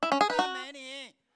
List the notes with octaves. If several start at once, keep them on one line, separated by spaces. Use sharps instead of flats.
E4
C#4
G#4
B4
F#4